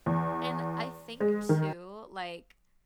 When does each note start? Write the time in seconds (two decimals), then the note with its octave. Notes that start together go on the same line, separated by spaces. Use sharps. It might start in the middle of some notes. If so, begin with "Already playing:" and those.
0.06 E2
1.20 G#3
1.49 D#3